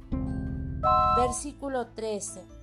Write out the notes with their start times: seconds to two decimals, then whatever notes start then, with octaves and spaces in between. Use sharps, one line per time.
0.12 E1 C#2 C4
0.83 D#5 F#5 C6 E6